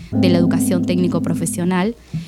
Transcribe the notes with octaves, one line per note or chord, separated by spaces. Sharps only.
G#2 G#3 A3 B3 C4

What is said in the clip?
de la educación técnico profesional.